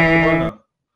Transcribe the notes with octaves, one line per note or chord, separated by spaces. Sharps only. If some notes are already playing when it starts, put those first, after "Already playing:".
Already playing: E3